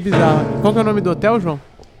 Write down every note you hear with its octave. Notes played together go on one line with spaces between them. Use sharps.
C#2 A#2 C#3 A3 D#4 D#5